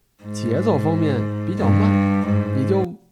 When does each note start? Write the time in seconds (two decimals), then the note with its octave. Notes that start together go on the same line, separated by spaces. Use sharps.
0.23 G#2
1.59 G2
2.27 G#2